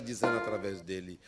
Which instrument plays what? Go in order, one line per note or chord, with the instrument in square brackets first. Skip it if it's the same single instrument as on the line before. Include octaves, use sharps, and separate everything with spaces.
[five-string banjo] F4 [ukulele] A#4 D5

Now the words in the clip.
dizendo através dele